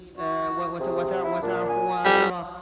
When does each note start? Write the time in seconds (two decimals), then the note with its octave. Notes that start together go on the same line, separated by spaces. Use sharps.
0.18 F#4
0.80 C3 G#4
1.24 E4
1.42 A#2 D4
1.68 G#5
2.05 F2 G3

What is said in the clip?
آه، وتعفو أثره.